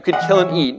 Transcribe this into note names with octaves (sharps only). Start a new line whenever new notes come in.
D#5 F#5
E3
C#5 E5
E3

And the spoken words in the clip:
could kill and eat,